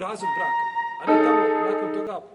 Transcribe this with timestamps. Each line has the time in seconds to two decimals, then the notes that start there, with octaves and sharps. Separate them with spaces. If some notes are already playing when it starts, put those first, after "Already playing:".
0.21 A#5
1.07 D#4 G#4 A4